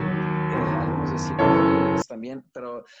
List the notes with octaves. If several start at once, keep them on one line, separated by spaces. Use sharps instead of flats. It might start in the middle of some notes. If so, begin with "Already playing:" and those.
Already playing: D#2 D#3 F#3
F#1 E2 D#3
F#1 F#2 C#3 E3 A4 C#5